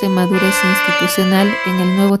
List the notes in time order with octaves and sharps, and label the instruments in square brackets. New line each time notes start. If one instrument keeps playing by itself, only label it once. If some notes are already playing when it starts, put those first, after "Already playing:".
Already playing: [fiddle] B4
[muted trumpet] D4 [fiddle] C5
[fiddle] D5
[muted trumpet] E4 [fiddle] C5